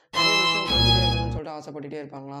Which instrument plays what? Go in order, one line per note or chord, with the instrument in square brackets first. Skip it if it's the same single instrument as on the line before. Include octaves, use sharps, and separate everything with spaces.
[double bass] E3 [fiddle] C6 E6
[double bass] C2 A#2 [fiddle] G#5